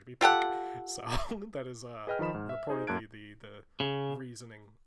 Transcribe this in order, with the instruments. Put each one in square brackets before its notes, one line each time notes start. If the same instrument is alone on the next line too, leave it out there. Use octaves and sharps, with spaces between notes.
[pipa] F4 G4 A4 F#5
[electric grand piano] G#4 B4 D#5 G5 F6
D#3 F3 D#5 B5 E7
G#2
E5
D#4 G#4 C5
F#2 A#3 A5 F#6 G#6 D7
[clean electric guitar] C#3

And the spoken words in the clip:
to be pink. So that is uh, reportedly the the reasoning